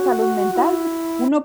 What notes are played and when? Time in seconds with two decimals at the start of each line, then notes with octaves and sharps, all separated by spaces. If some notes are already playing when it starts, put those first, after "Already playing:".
Already playing: F#4
0.52 F#4
0.56 E4